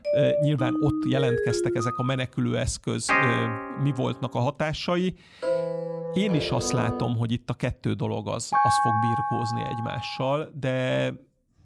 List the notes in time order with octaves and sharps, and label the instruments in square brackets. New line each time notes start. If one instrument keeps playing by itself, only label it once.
[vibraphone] D5
D#4
A#4
G#4
F4
D#6
[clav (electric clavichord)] C#4 G4 C5 D#5
[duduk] E3 [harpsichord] E4 [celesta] C5
[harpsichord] C2 F2
[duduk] B3
[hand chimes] G#5 C#6 G6